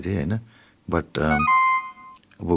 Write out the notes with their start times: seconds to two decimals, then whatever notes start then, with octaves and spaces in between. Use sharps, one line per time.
1.30 F#5
1.39 D#6
1.47 C6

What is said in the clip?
चाहिँ होइन। बट अब